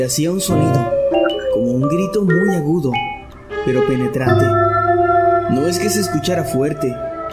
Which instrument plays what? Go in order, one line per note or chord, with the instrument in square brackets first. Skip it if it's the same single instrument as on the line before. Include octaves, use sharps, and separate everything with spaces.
[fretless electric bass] G#2 C3 D#3 [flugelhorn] F4
[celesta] E4 F4 D5 E5 G5 F7
G#4 F#7
D5 D6
F#4 A4 F6 A#6
G5
G5 G#5 C#7 D#7 F#7
[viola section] G#4
[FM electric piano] G#2 F4 F#4 F5 E6 A6